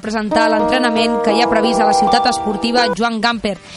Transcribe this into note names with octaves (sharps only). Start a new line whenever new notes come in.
D#4
A#3
A#3
E3
G4
D6
B4